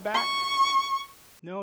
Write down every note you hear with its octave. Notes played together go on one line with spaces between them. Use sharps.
C#6